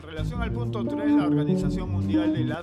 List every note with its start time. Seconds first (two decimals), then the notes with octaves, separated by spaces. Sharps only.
0.18 G#1
0.35 B1
0.49 A#2
0.87 D4
1.21 D3
1.49 F#3
1.62 F1
1.87 G2
2.14 D#4
2.37 B2